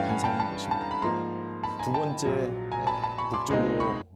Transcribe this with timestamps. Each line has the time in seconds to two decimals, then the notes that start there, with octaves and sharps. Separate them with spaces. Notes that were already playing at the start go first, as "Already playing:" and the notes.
Already playing: G2 E3 A3 C#4 F5 G5
0.09 F#5 G#5
0.24 G5 A5
0.40 A5 B5
0.71 A5
0.81 A#5
0.91 B5
1.02 G#2 F3 A#3 A#5 C6
1.63 A5 B5
1.79 G#5 A#5
1.94 G5 A5
2.25 A#1 A#2 F#3
2.72 G#5 A#5
2.87 A5 B5
3.02 A5 B5
3.18 B5 C#6
3.33 C6 D6
3.49 C#2 B2 G#3 C4 D#4
3.80 B5 C#6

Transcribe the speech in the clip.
환상인 것입니다. 두 번째, 북쪽으로,